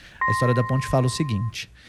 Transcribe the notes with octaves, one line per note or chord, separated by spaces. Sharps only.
C6 A#6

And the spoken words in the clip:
A história da ponte fala o seguinte: